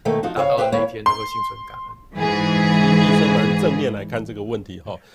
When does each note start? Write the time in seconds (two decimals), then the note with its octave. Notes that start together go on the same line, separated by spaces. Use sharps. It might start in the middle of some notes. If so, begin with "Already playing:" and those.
0.05 B2 D#3 A3 A#3
0.23 F3 D#4 F4 F#4
0.36 C#3 C#5 D5 F5
0.58 G4 B4 C5 E5 G5
0.72 D#2 A#3 E4 C#5
1.06 C6
2.16 G#2 E3 G#4